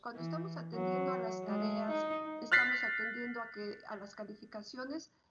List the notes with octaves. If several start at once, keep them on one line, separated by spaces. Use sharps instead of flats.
E3
F#3
G#3
D#4
F6 F#6 A6 B6 C7